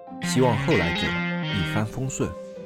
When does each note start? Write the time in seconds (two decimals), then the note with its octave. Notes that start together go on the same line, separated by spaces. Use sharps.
0.23 F3
0.36 D#3
0.53 C#3
0.71 D#3
0.83 F3
0.95 G#3
1.07 F3
1.43 D#3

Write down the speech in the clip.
希望后来者一帆风顺，